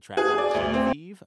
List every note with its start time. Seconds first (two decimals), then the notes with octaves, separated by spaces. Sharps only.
0.17 G#4
0.38 D5
0.54 D2
0.74 C4